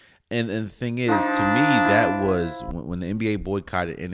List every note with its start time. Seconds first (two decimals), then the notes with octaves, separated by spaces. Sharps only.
1.08 F3 D4 D#4
1.84 E4